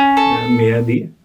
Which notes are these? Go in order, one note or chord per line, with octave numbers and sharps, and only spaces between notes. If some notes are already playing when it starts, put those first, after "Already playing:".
Already playing: C#4
A4